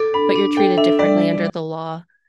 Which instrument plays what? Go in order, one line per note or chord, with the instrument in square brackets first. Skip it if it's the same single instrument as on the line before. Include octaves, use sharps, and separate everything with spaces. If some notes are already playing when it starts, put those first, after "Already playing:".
Already playing: [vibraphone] A4 [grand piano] D6
[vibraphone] D4 [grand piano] B5
[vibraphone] D4
[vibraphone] A4 [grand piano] G5
[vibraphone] D4 [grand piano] E5
[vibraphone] G3 [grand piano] D5
[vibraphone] G3